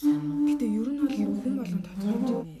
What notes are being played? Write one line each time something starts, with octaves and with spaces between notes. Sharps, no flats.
D4
D4
D4
C4
G#3
G3
G#3
G3
F3
G3
G#3
A#3
C4
A#3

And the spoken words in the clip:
сонин. Гэтэ ер нь бол хүн болгон тодорхой хэмжээний